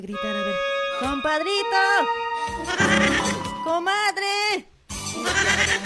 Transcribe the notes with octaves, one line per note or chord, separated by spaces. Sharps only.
C#5 D#6
A#4 A#5
F3 G#3 C#4 D#4 D5
B5
B5